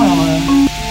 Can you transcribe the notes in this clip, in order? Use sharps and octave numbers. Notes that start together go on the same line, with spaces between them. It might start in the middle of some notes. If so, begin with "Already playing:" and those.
Already playing: C#4
C#4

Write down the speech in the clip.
alors euh,